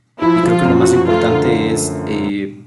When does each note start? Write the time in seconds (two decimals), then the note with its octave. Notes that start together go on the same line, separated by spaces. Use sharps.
0.22 F3 E4
0.43 F3
0.50 F4
0.65 F#2
0.80 F#4
0.87 F3
1.08 A3 F4
1.30 D3